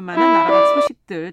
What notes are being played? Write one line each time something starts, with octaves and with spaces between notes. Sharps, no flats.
E4
D5